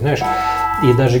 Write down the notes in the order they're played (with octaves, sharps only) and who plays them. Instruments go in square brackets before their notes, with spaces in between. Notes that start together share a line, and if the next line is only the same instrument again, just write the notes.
[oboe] E4 [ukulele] F#5 [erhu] A5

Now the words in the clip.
знаешь, и даже